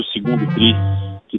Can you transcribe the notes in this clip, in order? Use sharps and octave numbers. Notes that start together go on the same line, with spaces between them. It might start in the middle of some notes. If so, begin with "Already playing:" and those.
D#3
D3
F3
G2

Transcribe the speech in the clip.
o segundo TRI, que